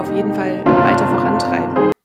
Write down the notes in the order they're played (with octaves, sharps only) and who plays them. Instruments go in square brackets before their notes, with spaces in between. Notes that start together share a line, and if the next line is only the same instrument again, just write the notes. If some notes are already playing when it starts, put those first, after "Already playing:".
Already playing: [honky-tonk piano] F1 D#2 G3 D#4 G4
G1 F2 C3 D4 F4
D#3 G3 G#4 C5